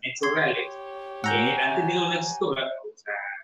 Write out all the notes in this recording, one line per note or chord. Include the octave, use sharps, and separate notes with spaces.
G4 C#5 C6 G#6 C7
F#5 G#5 A#5 E6 G6